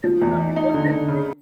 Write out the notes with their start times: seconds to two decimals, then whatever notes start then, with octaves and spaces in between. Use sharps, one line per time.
0.04 F3
0.22 E2
0.38 D#4
0.56 D#4
0.74 D3
0.91 D3
1.08 C#3